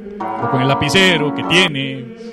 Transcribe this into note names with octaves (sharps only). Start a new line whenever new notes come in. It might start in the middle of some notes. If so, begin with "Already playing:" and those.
A2 F#3 E4 C#5
C#3 A#3
C#4 B5
C#4
G3 E4 A4 C#6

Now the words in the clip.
O con el lapicero que tiene.